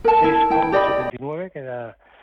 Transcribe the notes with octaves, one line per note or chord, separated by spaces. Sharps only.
A#4 A5
E4
E4 G5
G4 D5 D#5 B5